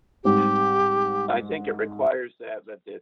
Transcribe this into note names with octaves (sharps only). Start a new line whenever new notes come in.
G#2 G3 C4 D#4 G4